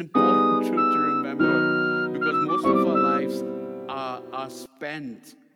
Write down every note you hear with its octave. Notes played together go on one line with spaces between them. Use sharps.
G3 B3 D#4 G#4 D#6
E6
D#3 F#3 B3 D#4 F6
F6
E6
D6
B2 G3 C4 E4 C#6
D6
E6